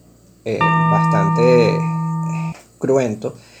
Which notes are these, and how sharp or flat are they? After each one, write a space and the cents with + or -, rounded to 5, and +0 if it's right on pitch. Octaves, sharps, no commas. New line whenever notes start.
E3 -25 A#5 -30 D6 +25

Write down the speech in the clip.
eh, bastante eh, cruento